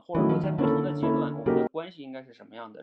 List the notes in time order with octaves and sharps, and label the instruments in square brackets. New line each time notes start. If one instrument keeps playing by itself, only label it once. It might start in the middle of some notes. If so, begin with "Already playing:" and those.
[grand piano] D#3 F#3 A3 C#4 E4 [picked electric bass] E3
[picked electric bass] F3
D#3
[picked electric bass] D3 [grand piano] A#3 C#4 E4 A4
[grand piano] A#3 C#4 E4 A4
[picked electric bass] C#3 [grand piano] F#3 A#3 D#4 G4 A#4